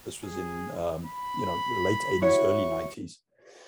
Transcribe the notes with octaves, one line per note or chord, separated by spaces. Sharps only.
G#4
B5
E4 F#4 C#5 C#6